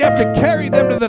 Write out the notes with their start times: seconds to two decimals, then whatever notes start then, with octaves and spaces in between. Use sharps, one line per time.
0.03 A2 D#5 F5
0.21 A3
0.38 A3
0.56 F#3
0.73 F#3 C5 D5